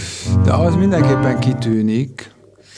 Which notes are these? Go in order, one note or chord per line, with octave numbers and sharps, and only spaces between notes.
F#2 A#2
G3
C3 D4
A#2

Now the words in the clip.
De az mindenképpen kitűnik,